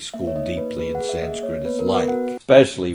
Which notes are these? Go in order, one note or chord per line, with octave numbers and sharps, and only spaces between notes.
A#3 E5
C#5
D#4 D#5
A#3 B4
G#4 B4
F#5
G#4
E5
A#3 D#5
A#3 C#5
B3 B4
A#4
B3
B4
F#4 F#5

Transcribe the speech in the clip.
schooled deeply in Sanskrit is like, especially